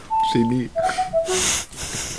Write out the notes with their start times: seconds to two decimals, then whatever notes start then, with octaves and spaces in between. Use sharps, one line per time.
0.11 A5
0.76 E5
0.83 F#5
0.97 F#5
1.13 E5
1.27 F#4